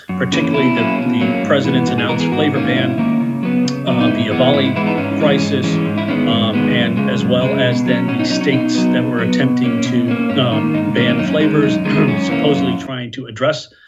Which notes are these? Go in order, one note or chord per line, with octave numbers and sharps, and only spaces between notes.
F#2
C#3 E3 A#3 C#4
B2 E4
F#3 A#3 C#4
B2
F#3 A#3 C#4
G#2
E3 B3
G#2 F#4
G#4
E3 B3 A#4
G#4
G#2 F#4
D#3 A#3 C#4
G#2 E4
D#3 A#3 C#4
C#3
F#3 B3
C#3
F#3 B3
D#4
G#2 E4
E3 G#3 B3
G#2 E4
E4
E3 G#3 B3 E4
D#4
G#2 C#4
E3 G#3 C#4
G#2
E3 G#3 C#4
G#2
E4
D#3 G#3 B3 C#4
G#2
D#3 G#3 B3
F#2
C#3 G#3
F#2
C#3 G#3
B2
F#3 C#4
B2 C#4
D#4
F#3 C#4 D#4
C#4
B2 D#4
F#3 B3
B2
F#3 B3
B2
A#3 C#4
B2
A#3 C#4
G#2 C#4
D#3 A#3
G#2 D#4
D#3 A#3 C#4
C#4
F#2 D#4
C#4
D#3 G#3 D#4
F#2 D#4
D#3 G#3
F#2 C#4
E3 A#3 C#4
F#2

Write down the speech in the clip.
particularly the the president's announced flavor ban, uh, the EVALI crisis, um, and as well as then the states that were attempting to um, ban flavors, supposedly trying to address